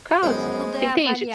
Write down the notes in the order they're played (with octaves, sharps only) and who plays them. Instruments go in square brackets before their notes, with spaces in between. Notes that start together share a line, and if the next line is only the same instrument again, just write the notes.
[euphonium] F#2 [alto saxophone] G#3 [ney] B3 [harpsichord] C4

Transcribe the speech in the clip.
caso. Tudo é entende?